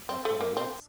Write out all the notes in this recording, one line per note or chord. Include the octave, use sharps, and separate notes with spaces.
C4
A3
A#3
C4